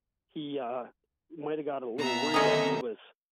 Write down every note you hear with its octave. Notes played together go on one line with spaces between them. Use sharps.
B2 E5 A#5
B2 D3 D#3 A3 C#4 D#4 D#5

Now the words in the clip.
he uh, might have got a little worried that he was